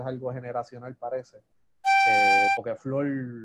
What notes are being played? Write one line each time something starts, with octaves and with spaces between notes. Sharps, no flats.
G5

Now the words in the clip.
es algo generacional, parece. Eh, porque Flor